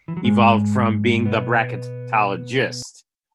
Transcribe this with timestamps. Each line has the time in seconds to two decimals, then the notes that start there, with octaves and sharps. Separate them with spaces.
0.08 E3
0.17 F#3
0.24 G#2 G#3
1.26 B2 B3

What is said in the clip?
evolved from being the bracketologist.